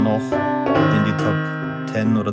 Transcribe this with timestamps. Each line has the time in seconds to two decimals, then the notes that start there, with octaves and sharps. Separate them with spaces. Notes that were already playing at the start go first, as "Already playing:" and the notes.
Already playing: C3
0.32 C3 D4
0.66 C#4
0.75 D#3 C4
1.19 D#3
1.62 C3
2.05 C3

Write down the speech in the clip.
noch in die Top 10 oder